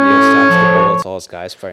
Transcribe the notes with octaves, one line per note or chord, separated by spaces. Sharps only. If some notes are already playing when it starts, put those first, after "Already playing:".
Already playing: C#4 C#5
A2
F3